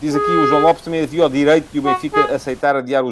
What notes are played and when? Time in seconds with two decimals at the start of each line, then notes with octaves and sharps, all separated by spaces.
0.14 G#4
1.85 F#4
2.14 G#4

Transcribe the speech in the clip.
Diz aqui o João Lopes também havia o direito de o Benfica aceitar adiar o